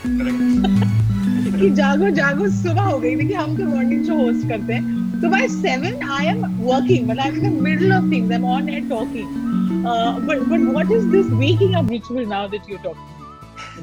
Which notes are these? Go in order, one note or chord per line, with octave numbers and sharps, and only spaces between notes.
B3
B3
B3
G3
A2
A2
G3
B3
G3
G3
G3
G3
E3
G3
A2
A2
D#4
D#4
B2
D#4
A#3
A#3
D#4
A#3
D#4
B2
A#3
A#3
F#3
A#3
D#4
F#3
B3
B2
D#4
F#3
B2
B2
B3
B2
B2
D#4
B2
F#3
D#4
F#3
F#3
D#4
A#3
A#3
C#4
C#4
C#4
A#3
F#3
E4
F#3
C#4
C#4
A#3
E4
F#3
A#3
E4
A2
A2
F3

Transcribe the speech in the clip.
correct कि जागो जागो सुबह हो गई देखिए हम तो मॉर्निंग शो होस्ट करते हैं तो by seven I am working मतलब I am in the middle of things I am on air talking but but what is this waking up ritual now that you talking